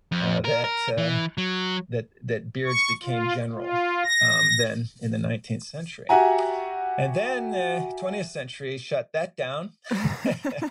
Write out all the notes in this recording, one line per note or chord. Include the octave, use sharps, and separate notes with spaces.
F2
A#4
A#4
E3
F#3
C#6
F4
F4
A#6
F#4 G4 E5 F#5 G#5 A#5